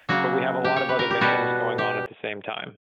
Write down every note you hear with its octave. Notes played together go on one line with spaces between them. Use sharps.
C#3 F#3 A#3 F#4
G4
C#5
B4
A#4
G4
B2 G3 B3 F#4
G4